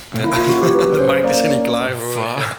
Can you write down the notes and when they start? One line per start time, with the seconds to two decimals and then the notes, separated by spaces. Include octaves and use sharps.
0.23 A#3 E4
0.36 F4
0.49 C#4 F#4
0.61 G4
0.74 F#3 B4
0.99 C#4 C5
1.24 A#3 D5
1.49 C#4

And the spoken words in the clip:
Ja. De markt is er niet klaar voor.